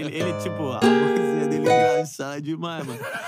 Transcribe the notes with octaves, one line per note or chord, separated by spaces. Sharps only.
G#2 D5
A#3 G4 G#4
B4 D#5 F#5